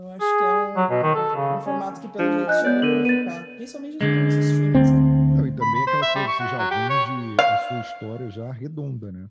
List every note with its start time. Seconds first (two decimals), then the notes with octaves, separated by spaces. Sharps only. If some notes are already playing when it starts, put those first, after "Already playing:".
0.21 G#4
0.77 F#3
0.90 B2
1.03 D#3
1.15 A4
1.36 C#3
1.67 C#4
2.19 F3 D4
2.47 D#5 G#5 F#6 G6
2.64 B3 C#5 D5 G6
2.82 D3 A#4 D#7 F#7
3.05 B4 A6 D#7
4.01 D3 G#3
4.75 D2 C4
5.62 B5
5.75 B5
5.87 C5
6.02 E5
6.15 G3
6.28 C#6
6.40 F#4
6.58 F#3
6.71 G4
6.90 C#5
7.39 F5